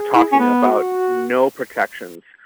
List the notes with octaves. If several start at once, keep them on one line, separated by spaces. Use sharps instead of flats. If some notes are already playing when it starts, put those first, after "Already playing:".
Already playing: G#4
E4
C#4
B3
F#4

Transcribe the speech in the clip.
talking about no protections